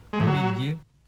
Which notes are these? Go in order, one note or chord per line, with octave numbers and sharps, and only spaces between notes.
G#3
A2
F#3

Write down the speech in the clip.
bu bilgi